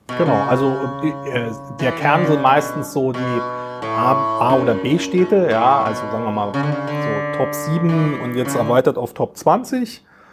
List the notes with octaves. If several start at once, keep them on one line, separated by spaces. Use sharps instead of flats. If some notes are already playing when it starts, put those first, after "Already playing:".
B2
C#3
E3
D3
C#3
B2
B2
A2
F#2
G#2
A2
B2
C#3
D3
C#3
D3
E3
C#3
D3